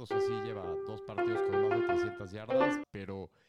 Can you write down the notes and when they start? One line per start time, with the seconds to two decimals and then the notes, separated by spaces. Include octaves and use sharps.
0.11 G4
0.64 G4
1.18 F4
1.35 G4
1.53 G4
1.71 F4
1.89 F4
2.50 C4
2.60 D4